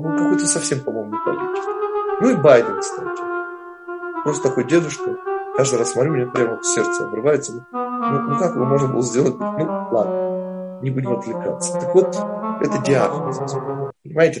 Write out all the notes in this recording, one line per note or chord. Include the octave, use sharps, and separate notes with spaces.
D4
E4
F4
F#4
G4
G#4
G#4
G#4
G4
G4
G#4
A#4
A4
G4
F#4
F4
F4
F4
F4
E4
F#4
G4
F4
F#4
G4
G#4
G4
F#4
F4
F4
B3
A#3
A#3
A3
G#3
G3
F#3
G3
F3
F3
F3
F3
F#3
G#3
A3
G#3
F#3
E3
D3
C3
C#3
C3
C#3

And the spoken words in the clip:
ну, какой-то совсем, по-моему, не политик. Ну и Байден, кстати. Просто такой дедушка. Каждый раз смотрю, меня прямо сердце обрывается. Ну, ну как его можно было сделать? Ну, ладно, не будем отвлекаться. Так вот, это диагноз. Понимаете,